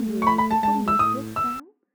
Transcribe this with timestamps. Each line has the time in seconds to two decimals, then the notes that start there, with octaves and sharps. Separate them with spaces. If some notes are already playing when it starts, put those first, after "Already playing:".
Already playing: A3
0.22 C#6
0.27 B5
0.38 B5
0.51 A5
0.62 G#3 A5
0.88 E6
0.99 A2 D#6
1.36 E6